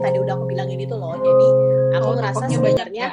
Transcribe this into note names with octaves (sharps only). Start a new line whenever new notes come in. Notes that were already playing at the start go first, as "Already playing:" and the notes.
Already playing: C3 F3 G#3 A#5
C3 G#3 C4 C6
D#6
G#6
C3 D#3 C4